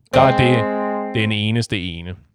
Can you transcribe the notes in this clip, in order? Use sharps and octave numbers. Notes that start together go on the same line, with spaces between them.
G#3 C4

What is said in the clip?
Der Ja. er det den eneste ene.